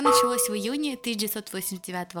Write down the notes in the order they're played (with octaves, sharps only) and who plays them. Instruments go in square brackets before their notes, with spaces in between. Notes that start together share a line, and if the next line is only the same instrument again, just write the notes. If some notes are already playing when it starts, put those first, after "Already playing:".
[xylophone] B4 A5 C#6 D#6 E6